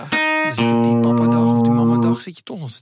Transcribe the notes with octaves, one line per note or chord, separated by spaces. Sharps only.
D#4
A#2